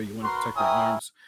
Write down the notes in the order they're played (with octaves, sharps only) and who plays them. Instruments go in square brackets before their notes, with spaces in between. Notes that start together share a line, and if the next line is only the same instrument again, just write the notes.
[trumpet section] F#4 A#4 B4 C6
E4 A#4 C#5 G5 G#5 D#6